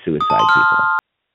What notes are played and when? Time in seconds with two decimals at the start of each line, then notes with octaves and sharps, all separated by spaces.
0.21 D#6
0.30 A5
0.39 C6
0.49 F6